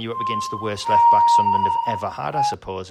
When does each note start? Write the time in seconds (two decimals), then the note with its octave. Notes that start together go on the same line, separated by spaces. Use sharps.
0.11 C6
0.85 A#5
2.33 G#5